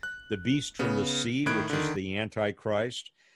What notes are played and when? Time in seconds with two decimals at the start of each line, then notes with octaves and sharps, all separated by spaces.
0.03 F#6
0.79 C#3 B3
1.46 A2 D#3 B5 F#6 G#6 D7
1.70 D3 D#3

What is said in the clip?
the beast from the sea, which is the Antichrist,